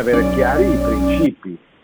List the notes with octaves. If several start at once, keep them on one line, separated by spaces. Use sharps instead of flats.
B1 C#4 D5